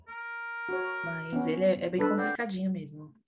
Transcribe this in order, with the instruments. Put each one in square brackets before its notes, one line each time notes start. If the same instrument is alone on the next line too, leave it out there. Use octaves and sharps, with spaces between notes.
[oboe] A#4
[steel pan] F#4 C#5
B3 C#4
D4 A4 B4
[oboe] C4 [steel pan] D5 F#5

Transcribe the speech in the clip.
Mas ele é, é bem complicadinho mesmo.